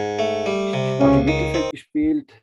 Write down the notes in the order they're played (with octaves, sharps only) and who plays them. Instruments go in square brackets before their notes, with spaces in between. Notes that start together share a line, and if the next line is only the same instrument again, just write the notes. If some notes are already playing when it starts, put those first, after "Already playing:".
Already playing: [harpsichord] G#2
A3
G3
C3
[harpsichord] C#2 [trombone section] C#4
[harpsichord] D#3
C4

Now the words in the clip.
ich habe im Mittelfeld gespielt.